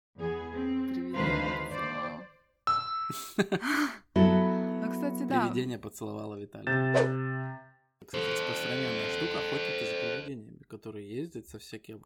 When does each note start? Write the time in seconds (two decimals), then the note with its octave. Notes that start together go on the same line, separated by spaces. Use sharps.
0.18 E2 B3 G#4
0.54 C4
1.13 D2 D#3 B4 C5 F5
1.68 C5 D5
2.67 E6
4.16 F#3 B3 E4 F#4 A4
6.67 C3 G6 A6 E7
8.14 A4 C5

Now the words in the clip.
Привидение поцеловала. Ну, кстати, да. Привидение поцеловало Виталика. Кстати, распространенная штука охотники за привидениями, которые ездят со всякими...